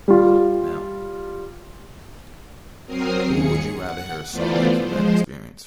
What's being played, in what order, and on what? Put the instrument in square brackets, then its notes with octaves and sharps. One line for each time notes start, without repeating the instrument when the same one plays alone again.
[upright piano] G3 F4
[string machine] F#3 C4 A#4 D#6 F6 C7
D#2 G#4 C#7
F#5
E3 A3 B3 F4 C5 D5
F3 G#3 C5